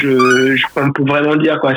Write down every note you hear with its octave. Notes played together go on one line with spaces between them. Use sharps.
D6
D#6
F#6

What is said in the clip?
Je, je on peut vraiment dire quoi.